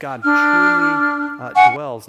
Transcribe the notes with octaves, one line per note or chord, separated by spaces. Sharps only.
D4 F6
F#5 G#5 C#6